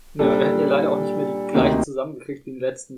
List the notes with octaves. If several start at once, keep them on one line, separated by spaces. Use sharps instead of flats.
A#2 G3 D4 A4
D2 C3 D#3 A#3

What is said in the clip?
Ja, wir hätten ja leider auch nicht mehr die gleichen zusammengekriegt wie in den letzten